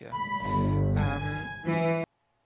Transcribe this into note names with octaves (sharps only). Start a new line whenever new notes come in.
B5
G1
G#5
E3